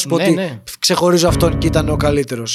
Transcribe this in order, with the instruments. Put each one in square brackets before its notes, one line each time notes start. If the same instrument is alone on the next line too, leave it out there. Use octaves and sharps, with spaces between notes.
[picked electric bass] G#1 D2 C#3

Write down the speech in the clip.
σου πω Ναι, ότι ναι. ξεχωρίζω αυτόν και ήταν ο καλύτερος.